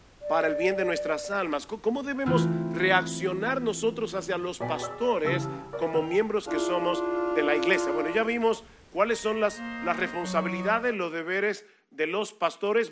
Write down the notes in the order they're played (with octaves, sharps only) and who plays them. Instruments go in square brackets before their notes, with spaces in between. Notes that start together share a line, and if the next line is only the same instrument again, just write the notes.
[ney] D5
[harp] E3 A3 C4 E4 F4
[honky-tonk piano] B2 D5 D#5 G5 G#5 B6
G#4 D5 E6
C#3 E3 G3 A5 E6
A#4 D5
D#3 G5 E6 F7
[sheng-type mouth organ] D4 [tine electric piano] E4 G#4 [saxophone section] F4
[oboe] A#5
[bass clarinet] A#3 [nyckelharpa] C5 D#5
[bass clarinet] F#3 [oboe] F#4
[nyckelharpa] D#5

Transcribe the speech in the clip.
para el bien de nuestras almas. ¿Cómo debemos reaccionar nosotros hacia los pastores como miembros que somos de la iglesia? Bueno, ya vimos cuáles son las, las responsabilidades, los deberes de los pastores.